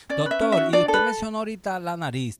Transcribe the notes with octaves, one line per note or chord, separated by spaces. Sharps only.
C#4 D5
B4 E5
C#4
E5
F#4
D4 D5
A4
B4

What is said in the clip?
Doctor, y usted mencionó ahorita la nariz.